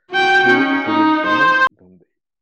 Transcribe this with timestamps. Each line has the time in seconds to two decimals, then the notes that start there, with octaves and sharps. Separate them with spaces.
0.10 F#4 G5
0.50 C#4 D#4
0.85 D#4
1.27 C5